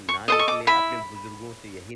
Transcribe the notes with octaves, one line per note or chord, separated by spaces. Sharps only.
C#6
A4 C5 D#5 D#6
C#6
D6
E4 B5